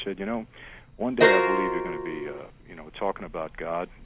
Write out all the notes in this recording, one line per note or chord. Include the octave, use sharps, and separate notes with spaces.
F4 F#4 A#4 C5 D#5